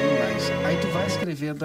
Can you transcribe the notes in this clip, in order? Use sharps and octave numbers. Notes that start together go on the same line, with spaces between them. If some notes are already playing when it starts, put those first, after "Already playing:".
Already playing: F2 C#3 F3 A3 C#5 D#5
B4 C#5
G#1 F#2 D#3